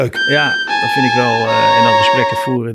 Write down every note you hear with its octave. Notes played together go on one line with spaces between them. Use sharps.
G6
G#5 A5
C#5 A#5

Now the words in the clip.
leuk. Ja, dat vind ik wel. eh, en dan gesprekken voeren